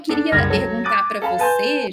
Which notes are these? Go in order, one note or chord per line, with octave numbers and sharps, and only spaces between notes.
D4 A4
F#1 C2 F6 G#6 A#6
F#3 A4
D6 F#6 A6 D#7
A4 F5 A5 B5
B4 G#5 A5 C6 G6